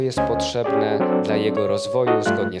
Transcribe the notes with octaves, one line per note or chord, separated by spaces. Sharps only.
D2 C#4 C5 D#5 G#5
C#4 G4 G#4 D5
F#3 C4 D4 A4 C5 D5
C#5
D#4 F#4 A4 D#5
G2 G3 A3 F4 F#6